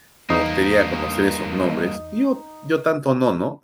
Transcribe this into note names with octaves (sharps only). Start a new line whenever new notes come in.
E2 G2 A#3 D#4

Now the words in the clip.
me gustaría conocer esos nombres. Yo, yo tanto no, ¿no?